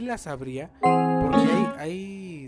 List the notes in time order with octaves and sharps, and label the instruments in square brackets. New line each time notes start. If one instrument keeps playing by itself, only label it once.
[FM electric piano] E3 C5 C6 [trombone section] C4 G#4 [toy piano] F#5
[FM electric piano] E3 A3 A#3 [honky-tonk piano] C#4